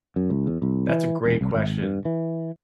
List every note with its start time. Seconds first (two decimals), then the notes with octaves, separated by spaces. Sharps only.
0.16 F#2
0.30 C#2
0.47 E2
0.62 C2
0.89 E3
1.25 E1
1.41 C2
1.54 G#1
1.83 G2
2.05 E3